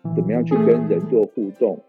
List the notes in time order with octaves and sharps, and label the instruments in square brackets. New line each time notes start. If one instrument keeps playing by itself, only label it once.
[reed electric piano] A#2 E3
[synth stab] A3 G#4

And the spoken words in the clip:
怎么样去跟人做互动？